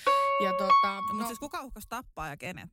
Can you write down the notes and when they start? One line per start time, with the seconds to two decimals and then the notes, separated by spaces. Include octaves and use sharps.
0.07 C#5
0.70 C#6